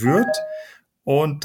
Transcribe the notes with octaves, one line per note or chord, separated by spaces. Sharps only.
G5
G#6
D#5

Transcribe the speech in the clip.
wird und